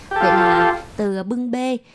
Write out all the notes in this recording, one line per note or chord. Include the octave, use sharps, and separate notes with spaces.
F4 G4 A4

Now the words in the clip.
vậy là từ bưng bê